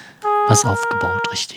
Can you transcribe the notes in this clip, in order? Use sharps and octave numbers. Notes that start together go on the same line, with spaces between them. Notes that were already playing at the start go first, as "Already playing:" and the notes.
G#4
A#4